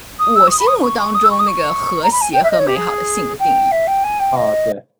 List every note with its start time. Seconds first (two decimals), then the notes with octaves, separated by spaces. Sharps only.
0.19 D#6
0.36 E6
0.47 C#6
0.51 D#6
0.60 B5
0.67 D#6
0.83 C#6
0.99 C#6
1.15 D#6
1.24 E6
1.31 C#6
1.40 D#6
1.48 C#6
2.03 A#5
2.12 B5
2.21 G#5
2.33 G5
2.43 E5
2.51 D#5
2.59 C#5
2.67 G4
2.76 G#4
3.40 G5
3.72 E5
3.87 G5
4.04 G#5
4.20 G5
4.36 D#5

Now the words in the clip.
我心目当中那个和谐和美好的性的定义。啊，对。